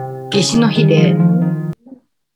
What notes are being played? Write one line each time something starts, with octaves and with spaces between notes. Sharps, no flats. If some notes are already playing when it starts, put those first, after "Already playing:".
Already playing: C3
C#3
D#3
D#3
F3
F3
D#3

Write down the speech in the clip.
夏至のす。日で、